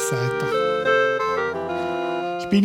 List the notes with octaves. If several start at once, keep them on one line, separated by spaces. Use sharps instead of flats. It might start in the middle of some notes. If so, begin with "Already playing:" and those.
Already playing: G4 A#4
D2
F3 A4 C5
C3 A4 C5
F2 A4 C5
G4 A#4
E3 G4
F4
C4
F3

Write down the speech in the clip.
sagt er. Ich bin